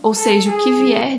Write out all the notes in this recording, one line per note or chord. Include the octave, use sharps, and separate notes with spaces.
A4
G#4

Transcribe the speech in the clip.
ou seja, o que vier